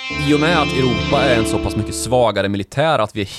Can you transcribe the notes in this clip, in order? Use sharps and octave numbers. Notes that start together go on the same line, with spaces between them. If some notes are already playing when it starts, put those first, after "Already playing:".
Already playing: C4
D2
D3 F3
D2
D3 F3
D2
C4
D3 A3 D4 E4
C4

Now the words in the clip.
i och med att Europa är en så pass mycket svagare militär att vi är